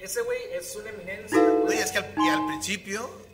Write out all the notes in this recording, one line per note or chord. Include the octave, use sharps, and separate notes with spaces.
D#4 E4 F#4 A4 B4 F5
F#5
D#4 G#5 C6 G7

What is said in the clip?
Ese güey es una eminencia, no, güey. y es que al, y al principio